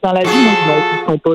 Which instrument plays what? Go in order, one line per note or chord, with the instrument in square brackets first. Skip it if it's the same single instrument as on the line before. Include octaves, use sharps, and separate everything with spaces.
[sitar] F3 F#4 G#4 [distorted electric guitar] A4